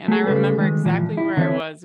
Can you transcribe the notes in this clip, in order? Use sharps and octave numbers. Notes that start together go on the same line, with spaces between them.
A3 G#4
C#3 G3 G#3 A4 B4
D#3 G#3
A#2 E3 F3
E4
D3 E3 C4 C5 C#5 E5